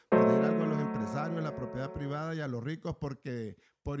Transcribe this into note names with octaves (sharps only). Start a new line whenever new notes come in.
F#3 A3 C5 D#5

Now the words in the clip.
por decir algo, a los empresarios, la propiedad privada y a los ricos, porque por